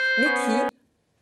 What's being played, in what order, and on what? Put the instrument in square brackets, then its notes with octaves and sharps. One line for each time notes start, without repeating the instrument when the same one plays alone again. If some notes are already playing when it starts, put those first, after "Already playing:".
Already playing: [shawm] C5
[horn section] B3 C#4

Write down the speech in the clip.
mais qui,